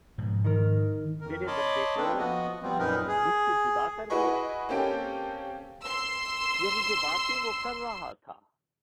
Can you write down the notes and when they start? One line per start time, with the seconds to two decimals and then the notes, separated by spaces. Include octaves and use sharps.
0.18 G#2 B2 F3
0.44 D#3 A#4
1.21 F2 A#4
1.47 C#5 D#5 A5 B5 C6 D6
1.97 A#3 C4 D4 A4 B4
2.18 F3 B3 F#4 D#5
2.63 F3 G3 B3 C4
2.79 F#2 A#2 D#4 A#4 B4
3.08 G#4
4.10 E4 F#4 G#4 B4 D#5 C#6
4.69 A#3 C4 C#4 G4 A4 G5
5.81 C6 E6